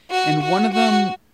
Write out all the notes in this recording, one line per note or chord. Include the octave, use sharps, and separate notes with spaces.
F#4
F#4
F#4